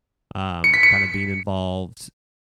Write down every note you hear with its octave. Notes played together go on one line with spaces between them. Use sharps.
C#7
B6
C#7